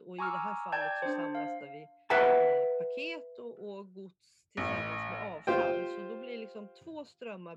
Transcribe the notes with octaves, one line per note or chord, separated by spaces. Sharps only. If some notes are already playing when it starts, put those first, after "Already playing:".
G#5 A#5 C#6 D6 E6 F6
D5 G5 A5 G6 G#6
D4 C5
F5
B4 E5 F#5 G5 A5
A1
F4 G4 C5 G5